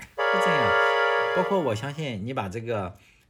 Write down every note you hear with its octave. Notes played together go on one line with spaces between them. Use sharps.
G#4 A#4 C#5 D5 F5 B5